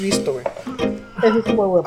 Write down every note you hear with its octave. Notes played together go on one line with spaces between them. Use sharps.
G#3 C4 D#4 G4 A#4
G#3 C4 D#4 G4 A#4
G#3 C4 D#4 G4 A#4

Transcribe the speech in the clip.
visto, güey? Eso es un buen